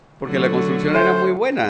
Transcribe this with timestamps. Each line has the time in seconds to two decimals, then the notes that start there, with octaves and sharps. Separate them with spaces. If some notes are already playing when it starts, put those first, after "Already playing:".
0.24 D3 F#3 A3
0.95 A4 C5 E5